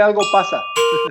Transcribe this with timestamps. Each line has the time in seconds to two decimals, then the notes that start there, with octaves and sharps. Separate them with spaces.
0.20 D6 D#7 F7
0.76 A#4 C6 F7